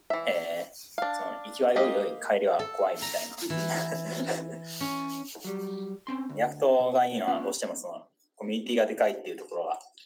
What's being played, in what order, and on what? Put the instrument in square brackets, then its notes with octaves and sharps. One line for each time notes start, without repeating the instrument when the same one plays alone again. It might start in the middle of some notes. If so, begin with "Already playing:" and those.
[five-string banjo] E3 E5
D4 F5
G#3 A#3 D#4 G4 D#5
[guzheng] A4
A#5
E3
C#4
[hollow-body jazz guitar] F#3 G3
C4 C#4 C6
D2
B2
A#3 B3 C#4 F4 B4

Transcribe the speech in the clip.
えー、その、行きは良い良い、帰りは怖いみたいな。React がいいのはどうしてもその、コミュニティがでかいっていうところが